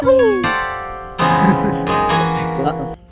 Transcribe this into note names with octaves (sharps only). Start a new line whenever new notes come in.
C#5
G4 A4 C5 D5 F5 F#5
C#3 E3 F3 G#3 B3 C4
F#2 G#3 D#4
E3 A#3 F#4 G#5